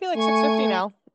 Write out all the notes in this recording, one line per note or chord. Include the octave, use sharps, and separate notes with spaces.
A3 G#5 C#6 G#6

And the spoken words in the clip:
be like 650 now.